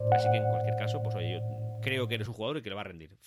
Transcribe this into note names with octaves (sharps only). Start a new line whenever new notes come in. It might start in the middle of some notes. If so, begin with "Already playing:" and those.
Already playing: A2 C5 D5
F#5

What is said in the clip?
Así que en cualquier caso, pues oye, yo creo que eres un jugador y que le va a rendir.